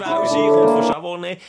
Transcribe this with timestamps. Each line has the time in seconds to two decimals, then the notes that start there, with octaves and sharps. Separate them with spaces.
0.06 E4
0.18 D5
0.30 D3
0.50 C#5
0.63 A#3
0.76 E3